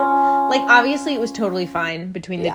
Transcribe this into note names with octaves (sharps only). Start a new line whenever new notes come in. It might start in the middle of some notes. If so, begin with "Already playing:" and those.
Already playing: C#4 F4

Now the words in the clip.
Like, obviously, it was totally fine between the Yeah.